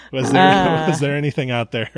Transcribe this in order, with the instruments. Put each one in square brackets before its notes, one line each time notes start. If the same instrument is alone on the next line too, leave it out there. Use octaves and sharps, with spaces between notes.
[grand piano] A#2 F#3 A#3 F4 G#4 [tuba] C#3
[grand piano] F3 C4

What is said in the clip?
Was there Uh, was there anything out there?